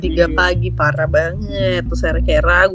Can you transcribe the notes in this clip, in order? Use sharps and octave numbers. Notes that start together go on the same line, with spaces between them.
B1 C#4
B1 C#4
A#2
C#3
D#2
F1
C#4
A#2 B3
A#1 B3
A#1 B3
B1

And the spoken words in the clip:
3 tidur. pagi parah banget terus akhirnya kayak ragu